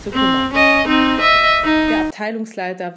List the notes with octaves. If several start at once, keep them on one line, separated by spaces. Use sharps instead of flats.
C4
C#4 D#5
C4 D#4
D#5 E5
D#4